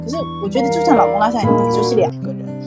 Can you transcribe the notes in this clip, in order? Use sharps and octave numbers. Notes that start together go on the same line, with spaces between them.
C#6
A#4 F5
D5
A#2 G#3 A#3 B5
F#4